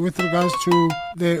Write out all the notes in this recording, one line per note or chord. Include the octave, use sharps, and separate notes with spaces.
E5
C5
C#6
B5
F5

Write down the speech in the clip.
with regards to the